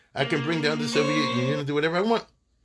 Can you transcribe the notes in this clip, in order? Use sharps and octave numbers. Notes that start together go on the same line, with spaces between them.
A#3
C5 C#5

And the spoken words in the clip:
I can bring down the Soviet Union and do whatever I want.